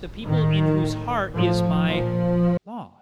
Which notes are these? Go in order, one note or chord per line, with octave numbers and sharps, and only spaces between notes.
A2 D#3
A2
A2 F3
A#2 F3